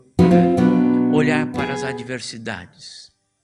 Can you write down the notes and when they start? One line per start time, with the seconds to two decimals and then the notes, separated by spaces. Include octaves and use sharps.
0.19 C3 F3 F#3 D#4 F#4 B4
0.31 C4 F4
0.57 B2 F#3 B3 D4
1.54 B3 G#4